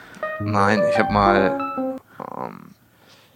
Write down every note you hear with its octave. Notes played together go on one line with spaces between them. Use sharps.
D#5
G#2
B4
D5
G5
G#1
F4
C#4
E6
C4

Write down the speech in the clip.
Nein, ich habe mal ähm,